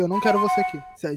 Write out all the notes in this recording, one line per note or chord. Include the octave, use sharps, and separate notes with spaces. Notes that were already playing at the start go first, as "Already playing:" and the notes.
B5
F#5
C6
F#5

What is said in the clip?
eu não quero você aqui. Sério,